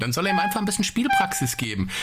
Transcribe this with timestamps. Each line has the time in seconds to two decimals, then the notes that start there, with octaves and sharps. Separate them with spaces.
0.28 G#5
1.09 G5